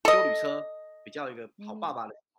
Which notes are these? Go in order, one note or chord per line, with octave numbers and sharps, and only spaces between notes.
A4 D#5